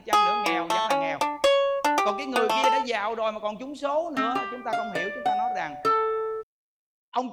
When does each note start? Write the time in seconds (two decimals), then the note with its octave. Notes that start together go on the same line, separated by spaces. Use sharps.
0.13 G#4
0.46 E3
0.70 A3
0.90 C#4
1.21 D4
1.44 C#5
1.84 D4
1.98 G4
2.36 B3
2.49 A3
2.64 A4
4.17 C4
4.35 G4
4.73 F5
4.95 D5
5.26 F#5
5.85 A4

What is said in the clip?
chăng nữa, nghèo vẫn là nghèo. Còn cái người kia đã giàu rồi mà còn trúng số nữa, chúng ta không hiểu, chúng ta nói rằng, ông